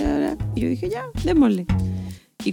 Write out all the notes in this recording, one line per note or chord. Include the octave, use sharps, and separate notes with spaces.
A3
G#2
D3
F#1
D#4
F#2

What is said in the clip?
bla, bla". y yo dije, ya, démosle. Y